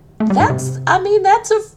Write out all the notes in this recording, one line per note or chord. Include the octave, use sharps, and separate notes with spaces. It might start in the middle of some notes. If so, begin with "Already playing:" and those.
A3
G3
G#2
C3